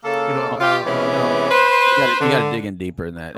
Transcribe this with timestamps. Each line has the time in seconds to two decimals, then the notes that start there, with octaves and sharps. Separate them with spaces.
0.04 C#3 A#3 A4
0.60 F4 G4
0.86 C3 E3 G#3 B3 C#4
1.51 B4 C5
2.20 D3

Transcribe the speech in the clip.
you know, Oh, uh, um, no, you got to you got to dig in deeper in that.